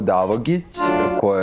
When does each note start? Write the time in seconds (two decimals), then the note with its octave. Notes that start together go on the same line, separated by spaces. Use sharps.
0.76 F#3 A3 D4 F4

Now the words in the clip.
Davogić, koja